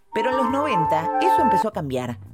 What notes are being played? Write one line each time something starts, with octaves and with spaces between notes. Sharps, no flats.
D4 A4 C5 A#5
D6
C6
A5
D4 A4 C5 A5
G5
A5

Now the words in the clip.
Pero en los 90 eso empezó a cambiar